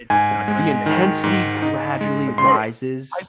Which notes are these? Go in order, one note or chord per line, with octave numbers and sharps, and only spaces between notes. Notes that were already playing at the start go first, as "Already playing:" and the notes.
G#2 G#5
G#3
D#3
G#2
D#4
G#3
C#3 C6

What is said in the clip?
It, you're not gonna the understand why it's intensity gradually It is. rises.